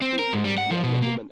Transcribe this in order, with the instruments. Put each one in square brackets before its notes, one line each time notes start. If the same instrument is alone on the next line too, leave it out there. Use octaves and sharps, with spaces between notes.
[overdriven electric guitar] C4
A#4
G#2
G3
F#5
F3
B2
A#3